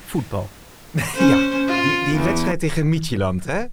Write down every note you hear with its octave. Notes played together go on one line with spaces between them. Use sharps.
C#4 C5
F4
E2